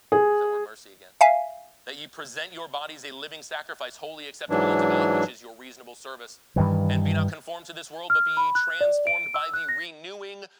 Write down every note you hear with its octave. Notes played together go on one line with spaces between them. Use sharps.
G#4
E5 F5 G#5
G#2 E3 F#3 D4
G2 D#3 E3
F6
B5
F#6
D5
D7
E6
F#6
A#6